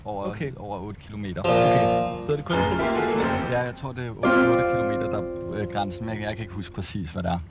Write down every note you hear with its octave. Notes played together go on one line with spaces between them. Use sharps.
A#2 F3
A1 F#2 G#4 B4 F6 G7
C#3
A#3 F4 G4 A#4 E5
G#3 F4 F#4 G#4 A4
F#3 A3 A#3
F#1 F2 C4 G4 G6
C4 F4 D5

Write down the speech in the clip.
over, Okay. over 8 km. Okay. Hedder det kun en prolog, hvis den er under? Ja, jeg tror, det er 8 km, der er grænsen, men jeg, jeg kan ikke huske præcis, hvad det er.